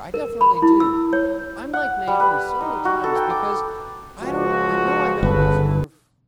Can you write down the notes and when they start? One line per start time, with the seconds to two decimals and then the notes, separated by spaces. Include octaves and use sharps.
0.14 A#4
0.41 B5
0.62 E4
0.80 E6
1.13 C#5
1.73 F#5
2.08 G3
2.20 B4
2.61 D#4
2.85 F#4
3.04 A4
3.15 G5
3.30 D6
4.20 C#2 F3 F#4
5.23 G1 C#3 A4 B4